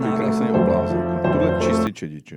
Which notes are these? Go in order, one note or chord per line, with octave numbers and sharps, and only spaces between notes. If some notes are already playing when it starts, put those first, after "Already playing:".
Already playing: C2 A3
A3
F2 C5
F3
F2 C5
C5
A3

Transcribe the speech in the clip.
nádechu. krásný oblázek. Tohle je čistý čedič.